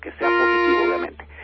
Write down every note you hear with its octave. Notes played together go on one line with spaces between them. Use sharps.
F4 A#4